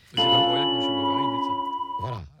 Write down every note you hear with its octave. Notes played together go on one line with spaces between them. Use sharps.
C#4 D4 F4 A4 B5 F#7